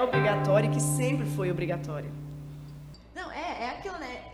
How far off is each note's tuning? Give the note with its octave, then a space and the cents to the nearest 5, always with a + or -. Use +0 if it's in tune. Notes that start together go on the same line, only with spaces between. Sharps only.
D3 +0 C4 +0 G4 +0